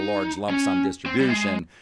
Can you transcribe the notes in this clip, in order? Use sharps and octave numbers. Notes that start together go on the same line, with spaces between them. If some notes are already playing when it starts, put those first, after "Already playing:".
Already playing: D#4
C#4
C4
G3
G#3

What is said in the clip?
large lump sum distribution.